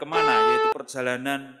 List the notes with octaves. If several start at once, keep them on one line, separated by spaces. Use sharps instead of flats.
A4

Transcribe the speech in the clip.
ke mana? Yaitu perjalanan